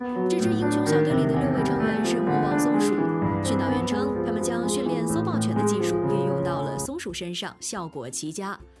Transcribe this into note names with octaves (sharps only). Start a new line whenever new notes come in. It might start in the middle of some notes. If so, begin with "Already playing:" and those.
Already playing: B3
F#3
A2
D4
D#3
C3
E2
G3
A3
F3
D3
D4
G#3
E3
G2
C4
B3
G#3
F3
F3
G#3
E3
A2
A2
G#3
F3
C#3
C#4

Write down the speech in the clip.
这支英雄小队里的六位成员是魔王松鼠。训导员称，他们将训练搜爆犬的技术运用到了松鼠身上，效果奇佳。